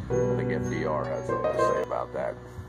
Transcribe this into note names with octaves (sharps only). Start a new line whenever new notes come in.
B2 G3 B4
C5
D#5
C5